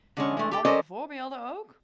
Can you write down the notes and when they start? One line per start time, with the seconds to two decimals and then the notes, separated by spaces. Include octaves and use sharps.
0.17 D3 G#3 C#4
0.37 G#3 A3
0.51 G4 A4 G5
0.65 C#4 A4 A#4 C5 D5 D#5